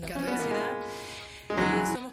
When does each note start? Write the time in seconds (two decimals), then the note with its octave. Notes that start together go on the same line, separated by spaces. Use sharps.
0.15 C#4
0.27 B3
0.39 A#3
0.51 G#3
1.50 G#3
1.57 F#3
1.73 E3